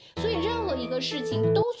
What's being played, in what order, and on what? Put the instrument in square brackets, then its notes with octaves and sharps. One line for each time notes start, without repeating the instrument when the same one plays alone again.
[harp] E2
C#6
E7
D#5
D6
A4
A2
E3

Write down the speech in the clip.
所以任何一个事情都